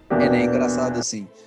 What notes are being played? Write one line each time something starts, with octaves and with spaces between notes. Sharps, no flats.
E2 B2 A#3 D4 G4